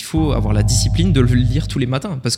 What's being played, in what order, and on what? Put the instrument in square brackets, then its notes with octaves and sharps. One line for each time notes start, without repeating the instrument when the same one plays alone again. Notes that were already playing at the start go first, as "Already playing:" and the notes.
[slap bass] G#1 F#2 F#3